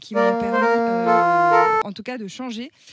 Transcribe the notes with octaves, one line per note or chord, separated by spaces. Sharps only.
A#3 A#4 D5
C5
A#3 A#4
F4 A4
A4 A#4